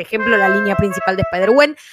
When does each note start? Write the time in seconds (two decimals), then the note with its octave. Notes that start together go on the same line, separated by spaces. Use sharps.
0.19 C5
0.45 E5
0.73 E5
0.90 C#5
1.00 E5
1.21 E5
1.41 C#5